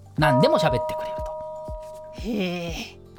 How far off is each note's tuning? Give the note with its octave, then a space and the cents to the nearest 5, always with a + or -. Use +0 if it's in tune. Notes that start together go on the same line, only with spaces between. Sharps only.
D#5 +0 A#5 +45 D#6 +0